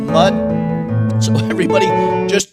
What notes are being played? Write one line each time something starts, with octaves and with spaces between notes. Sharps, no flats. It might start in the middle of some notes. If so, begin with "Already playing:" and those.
Already playing: A3
E2
E2
E3
B3
A2
A2
A3
E4
A4
F#3
F#3